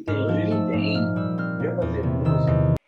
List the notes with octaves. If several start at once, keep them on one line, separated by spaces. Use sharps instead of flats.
G#2 F6
F3
A3 E6
G#2
A#2 F6
G3 E6
C4 F6
A#2
E2
C3
D#3 E6
E2